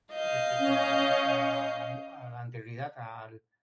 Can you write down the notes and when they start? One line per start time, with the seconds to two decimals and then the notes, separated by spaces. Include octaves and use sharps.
0.12 D#5 F5 G6
0.59 C#4